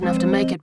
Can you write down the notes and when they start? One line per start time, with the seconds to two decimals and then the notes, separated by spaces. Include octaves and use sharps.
0.02 F3 G#3 C4 C5
0.17 C5
0.32 D#5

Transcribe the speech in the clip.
enough to make it